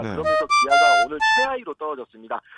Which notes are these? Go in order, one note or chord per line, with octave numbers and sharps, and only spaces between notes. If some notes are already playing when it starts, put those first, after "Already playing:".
D#5
D6
F5
A5